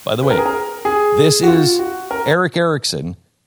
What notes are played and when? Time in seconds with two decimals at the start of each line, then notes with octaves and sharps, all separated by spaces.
0.23 B4
0.31 A#4
0.38 G#4
0.46 A#4
0.85 G#4
1.43 F#4
1.48 F4
1.79 F#4
2.11 A#4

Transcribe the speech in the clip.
By the way, this is Erick Erickson